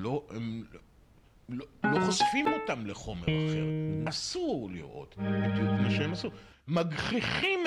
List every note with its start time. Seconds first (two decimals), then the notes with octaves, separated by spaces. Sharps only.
1.84 G#3
1.96 F#3
2.20 G#5
2.46 A4
3.27 D#3
5.15 G#2 G3 A#4 D#5 G5 G#6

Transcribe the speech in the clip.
לא, הם לא, לא חושפים אותם לחומר אחר. Mm-hmm. אסור לראות בדיוק מה שהם עשו. מגחיכים